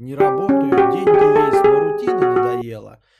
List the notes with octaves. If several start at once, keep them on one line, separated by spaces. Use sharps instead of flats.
G4
C#4
F#4
G4
G#4
G4
G#4
A4
G4
G#4
F#4
F#4
F#4